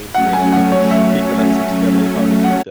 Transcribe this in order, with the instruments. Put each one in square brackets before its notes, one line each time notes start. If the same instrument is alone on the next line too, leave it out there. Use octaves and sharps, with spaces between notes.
[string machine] F#3 A3 C#4 [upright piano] F#5
[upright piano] G#5
F#5
C#5
E5
F#5